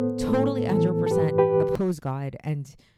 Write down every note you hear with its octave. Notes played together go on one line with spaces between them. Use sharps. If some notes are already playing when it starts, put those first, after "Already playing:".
Already playing: A2 B3 A4 C5
A2 A4
E3 A4
A4
G2 G4 B4
G4 B4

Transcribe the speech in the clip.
totally 100% oppose God and